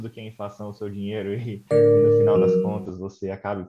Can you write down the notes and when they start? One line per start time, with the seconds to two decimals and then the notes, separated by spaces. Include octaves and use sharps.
1.71 A2 D3 A#4 D5
2.35 F2 F#3